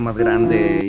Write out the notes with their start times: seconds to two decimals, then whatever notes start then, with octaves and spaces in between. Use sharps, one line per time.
0.19 F4
0.43 E3